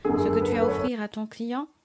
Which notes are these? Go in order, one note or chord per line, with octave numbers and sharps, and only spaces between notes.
F#2 D3 G#4
G#4
A4
B4
B4
C#5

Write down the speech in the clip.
Ce que tu as à offrir à ton client?